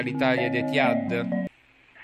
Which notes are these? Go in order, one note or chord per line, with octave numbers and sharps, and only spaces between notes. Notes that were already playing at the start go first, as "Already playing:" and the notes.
Already playing: D3 C4
C4
C4 C#5 D#5
C4
D#5
A#3 D5 E5
F#3
F#3 D5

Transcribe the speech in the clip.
l'Italia ed Etihad?